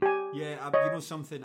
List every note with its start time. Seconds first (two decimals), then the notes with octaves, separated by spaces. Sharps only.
0.02 G4 G#5
0.74 C#5 D#5